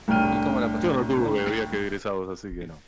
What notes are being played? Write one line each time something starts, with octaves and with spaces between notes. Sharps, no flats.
C2 A2 D4 G5 F6 D#7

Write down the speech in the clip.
¿Y cómo la pasó? Yo no tuve viaje de egresados, así que no.